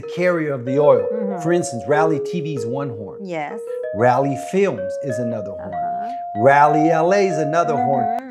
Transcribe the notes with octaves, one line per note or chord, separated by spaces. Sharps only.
A#4
C#5
B4
A#4
F5
C#5
G#4
A#4
A#4
B4
D#5
F5
C#5
D#5
F5
F5
F#5
F5
D#5
F5
F#5
F5